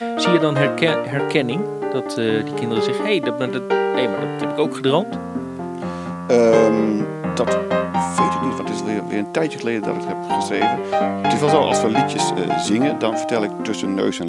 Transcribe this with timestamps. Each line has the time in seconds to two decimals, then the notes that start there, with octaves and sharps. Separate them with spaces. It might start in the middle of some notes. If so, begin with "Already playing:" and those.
Already playing: A#3
0.17 D#4
0.25 A#4 D5
0.41 D#4
0.56 C5 D#5
0.64 A#2
0.88 D4 A#4 D5
1.11 D3
1.19 G4 A#4
1.34 D3
1.51 G#4
1.58 G#3
1.82 D4 G4
2.06 D4
2.29 D3
2.53 G#3
2.76 G3 G#4
2.99 D4
3.23 D4
3.47 G3
3.70 G3 G4 A#4
3.94 D4
4.17 D3
4.41 D4
4.64 C3
4.88 A#3
5.12 F2
5.35 C3
5.59 F3
5.82 F2
6.06 F2
6.30 A#3
6.53 D#3 G#4 C5
6.76 G3
7.00 D#3
7.24 F2
7.47 G3 C5 D#5
7.71 F2 C5 D#5
7.94 F2 G5 A#5
8.18 F2 G#5 C6
8.41 C3
8.65 F3
8.88 F3
9.12 F3
9.36 G#3
9.59 G#3
9.83 F3
10.07 F3
10.30 G2 G5 A#5
10.53 G2
10.61 F5 G#5
10.77 G3
10.92 D#5 G5
11.01 G2
11.24 D3 F5 G#5
11.47 G2 D#5 G5
11.71 G3 D#5 G5
11.95 D3 F5 G#5
12.18 F3 G5 A#5
12.42 F3
12.50 F5 G#5
12.65 A#2
12.81 D#5 G5
12.89 D#4
13.12 D#4 D#5 G5
13.36 F3
13.59 C4
13.83 C4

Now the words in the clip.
Zie je dan herken, herkenning? Dat uh, die kinderen zeggen, hé, hey, dat, dat, hey, maar dat heb ik ook gedroomd? Um, dat weet ik niet, want het is weer, een tijdje geleden dat ik het heb geschreven. Het is wel zo, als we liedjes uh, zingen, dan vertel ik tussen neus en